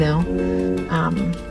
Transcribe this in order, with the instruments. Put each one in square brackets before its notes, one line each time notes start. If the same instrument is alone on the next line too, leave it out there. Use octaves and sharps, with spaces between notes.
[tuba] F#2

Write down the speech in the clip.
know um,